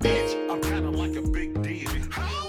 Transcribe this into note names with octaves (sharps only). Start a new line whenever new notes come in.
D#4 F4 G#4 A#4 C5 C#5